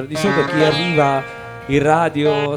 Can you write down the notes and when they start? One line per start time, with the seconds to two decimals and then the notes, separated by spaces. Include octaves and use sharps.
0.15 D#3
0.25 C#3
0.47 F3
0.60 G#3
0.70 A#3
2.25 G#3